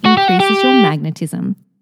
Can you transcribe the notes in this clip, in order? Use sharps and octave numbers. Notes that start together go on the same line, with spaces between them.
F#4
G4
F#4
G4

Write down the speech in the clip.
increases your magnetism